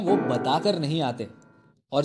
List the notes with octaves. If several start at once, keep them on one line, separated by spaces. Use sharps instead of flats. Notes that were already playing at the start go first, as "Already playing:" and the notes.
A1 C#3 A3 B3 G4 F#5